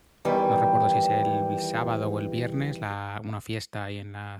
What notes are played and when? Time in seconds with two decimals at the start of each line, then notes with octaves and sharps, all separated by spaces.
0.25 E2 D#3 E3 G3 B4 G5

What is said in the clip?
no recuerdo si es el sábado o el viernes, la, una fiesta ahí en la